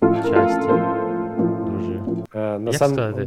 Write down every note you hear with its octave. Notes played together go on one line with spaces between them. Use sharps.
A1 A2 F3 F4 A4
A#4
F4 A4
A1 A2 F3 A4 C5
A1 A2 F3
A2 F3